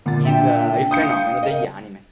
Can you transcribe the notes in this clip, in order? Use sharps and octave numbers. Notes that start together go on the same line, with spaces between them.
A#2 D3 F#5 A6
D4 E5 G5
F5 D#6 G6 C#7
A#4 D#5